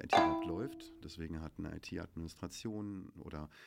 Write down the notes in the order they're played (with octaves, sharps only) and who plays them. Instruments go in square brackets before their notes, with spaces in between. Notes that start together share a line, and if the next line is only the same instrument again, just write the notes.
[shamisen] E4 F5 G5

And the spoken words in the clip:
IT überhaupt läuft. Deswegen hat eine IT-Administration oder